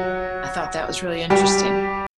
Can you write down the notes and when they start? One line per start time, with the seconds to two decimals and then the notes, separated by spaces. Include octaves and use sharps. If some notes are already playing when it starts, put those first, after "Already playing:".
Already playing: F#3 F#4
1.30 G3 G4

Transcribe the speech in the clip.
I thought that was really interesting.